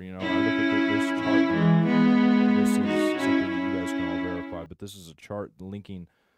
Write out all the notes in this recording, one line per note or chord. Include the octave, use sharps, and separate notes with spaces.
C#4 E4
C#4 E4
E3 G#3
G#3 B3
D#4 F#4
C#4 E4
C#4 E4